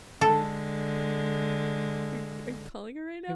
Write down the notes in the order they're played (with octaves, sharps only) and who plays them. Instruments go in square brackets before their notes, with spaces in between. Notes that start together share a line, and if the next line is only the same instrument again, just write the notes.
[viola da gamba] D3 G#3 [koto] A4